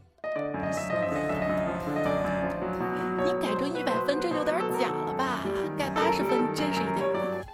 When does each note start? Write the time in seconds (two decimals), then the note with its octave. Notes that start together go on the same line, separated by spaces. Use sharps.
0.24 D#5
0.36 D3 D5
0.54 F#2
0.63 D#5
0.74 F#2 E5
0.90 F3 D#5
1.02 E5
1.11 D3 D#5
1.29 F#2 E5
1.42 D#5
1.49 F#2
1.67 F3
1.87 D3
1.96 D#5
2.05 F#2 D5
2.25 F#2
2.43 F3
2.62 F#3
2.80 B2
3.00 F#3
3.18 B2 C#5
3.37 F#3
3.47 C5
3.57 B2
3.75 F#3 B4
3.86 C5
3.94 B2 B4
4.09 F#3 C5
4.20 B4
4.31 B2 C5
4.45 B4
4.51 F#3
4.60 A4
4.69 B2 A#4
4.88 D#3 A4
5.07 F#2
5.26 F#2
5.45 G3
5.63 D#3
5.83 F#2
5.96 A4
6.01 F#2 A#4
6.21 G3
6.29 A4
6.39 D#3
6.58 F#2 A#4
6.71 A#4
6.76 F#2
6.87 A#4
6.96 G3
7.01 C#5
7.14 F#3 D5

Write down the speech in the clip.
你改成一百分，这就有点假了吧？改八十分真实一点。